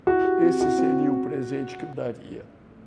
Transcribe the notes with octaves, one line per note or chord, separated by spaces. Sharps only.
E4 F#4
G4
C4
E4 F#4
C4